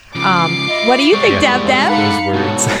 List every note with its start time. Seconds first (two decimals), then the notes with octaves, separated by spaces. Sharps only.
0.15 C#3 F3 D6 C7
0.68 E4 F4 D#5
1.13 G3 G#3 C4 C5 C#6
1.87 D#4 A4 F5 F#5 B5 C#7
2.33 G#2 B2 F#4 A4 C#5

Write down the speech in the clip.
Um, what do you think, You Dev? Dev? those words.